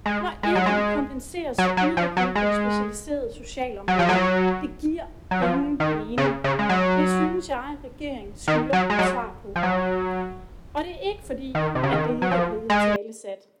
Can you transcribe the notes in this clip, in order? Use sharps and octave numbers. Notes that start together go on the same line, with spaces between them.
G#3
G#3
F#3
G#3
F#3
F#3
F3
F#3
G#3
F#3
F3
F#3
F#3
F3
D#3
C#3
C#3
G#3
F#3
D#3
F#3
G#3
F#3
F3
F#3
D#3
C3
C#3
D#3
F#3
F3
G#3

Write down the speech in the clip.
når ikke vi kompenseres for udviklingen på de specialiserede socialområder? Det giver ingen mening. Det synes jeg, regeringen skylder et svar på. Og det er ikke fordi, at det ikke er blevet i talesat.